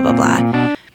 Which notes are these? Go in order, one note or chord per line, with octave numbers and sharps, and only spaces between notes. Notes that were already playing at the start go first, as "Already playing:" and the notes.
Already playing: C4
A#2
A#2
A#2
B2 D4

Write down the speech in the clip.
blah blah.